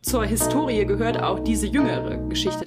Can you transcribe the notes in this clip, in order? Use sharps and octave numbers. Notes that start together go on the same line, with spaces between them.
B1
B2 A3 D#4
B1
B2 A3 D#4
B1
B2 A3 D#4
B1
D#4